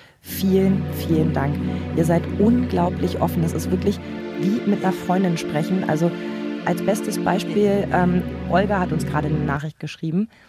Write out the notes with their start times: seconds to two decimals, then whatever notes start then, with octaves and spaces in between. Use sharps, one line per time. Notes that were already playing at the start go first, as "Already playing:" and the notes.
0.21 F2 D3 F#3 B3
3.85 F3 A3 D4 F4
7.49 D#2 C#3 F#3 B3